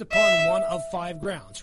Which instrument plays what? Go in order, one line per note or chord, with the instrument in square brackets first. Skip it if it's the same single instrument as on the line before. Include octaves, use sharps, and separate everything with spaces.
[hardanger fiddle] E5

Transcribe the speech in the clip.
upon one of five grounds: